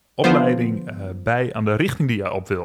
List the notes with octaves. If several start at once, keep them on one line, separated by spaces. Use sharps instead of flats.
D3 F3 B3 F4 C5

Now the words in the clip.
opleiding uh, bij aan de richting die je op wil?